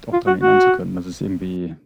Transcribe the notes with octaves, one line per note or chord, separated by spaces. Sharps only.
F4
F#4
F#4